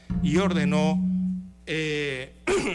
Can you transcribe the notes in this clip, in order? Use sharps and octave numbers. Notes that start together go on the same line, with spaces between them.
F2 F#3